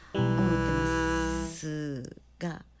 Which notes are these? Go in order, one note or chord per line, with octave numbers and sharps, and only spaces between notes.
B1 E3 G3